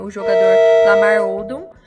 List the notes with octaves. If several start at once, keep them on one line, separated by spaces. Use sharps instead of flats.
A#4 E5